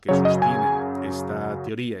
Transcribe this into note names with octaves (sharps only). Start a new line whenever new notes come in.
F#2 C#3 F#3 C#5
D#5
G#5